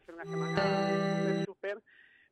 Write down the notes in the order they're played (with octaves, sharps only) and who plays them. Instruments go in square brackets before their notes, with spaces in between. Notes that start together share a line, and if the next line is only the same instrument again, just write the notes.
[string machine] E3 B6 [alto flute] G4
[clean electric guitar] G3